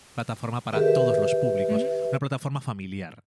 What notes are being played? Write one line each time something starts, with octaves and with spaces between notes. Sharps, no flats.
D#3 G4 G#4 A#4 B4 E5